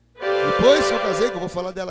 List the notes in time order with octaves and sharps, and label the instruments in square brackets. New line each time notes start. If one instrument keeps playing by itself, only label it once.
[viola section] G4 A4 B4 C5 D5 F5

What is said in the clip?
Depois que eu casei, que eu vou falar dela